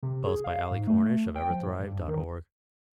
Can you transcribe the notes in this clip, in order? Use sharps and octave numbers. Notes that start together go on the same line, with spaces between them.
C3
G#4
F5
G#2
A3
G5
F3
A2
G2
D#3